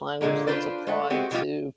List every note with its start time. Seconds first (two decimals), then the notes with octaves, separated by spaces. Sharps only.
0.21 A#2 D3 E3 G#3 A#3
0.47 D4 F4 B4 C5 D5
0.87 G#3 A3 F#5
1.10 G#3 B3 C4 F#4 G4
1.31 B2 F3 G3 B3 F4 G4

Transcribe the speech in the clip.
language that's applied to